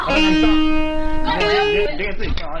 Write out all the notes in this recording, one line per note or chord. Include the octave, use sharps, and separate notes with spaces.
C#4
D#4
G#4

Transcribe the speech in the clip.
好的，那你站。你别，你别，你别给自己签啊！